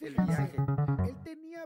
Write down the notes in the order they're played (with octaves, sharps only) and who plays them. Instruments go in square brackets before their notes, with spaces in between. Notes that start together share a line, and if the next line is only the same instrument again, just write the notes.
[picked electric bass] F#3
E3
C#3
C#3
C#3
D3
C#3
F#2